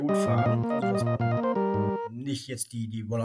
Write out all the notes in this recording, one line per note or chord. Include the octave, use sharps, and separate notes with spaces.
G3 D#5
A#2
F5
A#2 D#5
A#3
D#5
G3 F5
D#5
A#2
D#5
A#2 F5
D#5
A#3
C5
G3 A#4
G#2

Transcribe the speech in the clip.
gut fahren, also dass man nicht jetzt die, die,